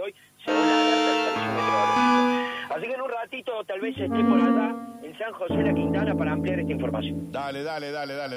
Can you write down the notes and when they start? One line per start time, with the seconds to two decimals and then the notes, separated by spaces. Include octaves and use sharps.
0.48 A3 D#4 A#4 F5
1.36 A2
1.57 B4 G#5 D6
1.96 B3
3.82 C4
3.96 G2 C#4 G#4
4.10 A#3
4.22 B3 C#4 B4
5.49 F2 E3 A3 C#4 D4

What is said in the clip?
hoy, según la alerta del servicio meteorológico. Así que en un ratito tal vez esté por allá en San José La Quintana para ampliar esta información. Dale, dale, dale, dale.